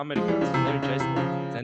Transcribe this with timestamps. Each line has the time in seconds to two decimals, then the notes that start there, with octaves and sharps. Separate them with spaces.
0.16 F3 G#3
0.28 E3 G3
0.41 C#3 F3
0.54 C3 E3
0.67 C#3
0.82 C#3
1.00 C3 E3
1.16 C#3 F3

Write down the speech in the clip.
amerikānis, ne viņš aizsniedzās līdz